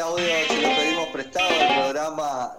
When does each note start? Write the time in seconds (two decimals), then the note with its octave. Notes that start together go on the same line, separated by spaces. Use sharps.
0.18 F#3
0.26 A3
0.33 A#3
0.41 C4
0.50 A#3 C#4
0.60 D#4
0.65 C4
0.71 F4
1.40 D#4
1.50 C4 F4
1.60 C4 F#4
1.69 A#3 C#4